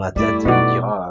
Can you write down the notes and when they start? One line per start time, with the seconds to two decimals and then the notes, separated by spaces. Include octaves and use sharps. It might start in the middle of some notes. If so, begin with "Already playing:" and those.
0.16 F2 G3 A3 E4 D5
0.45 B2 B3 D#4 F#4 D5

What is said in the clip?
la tête, il dira,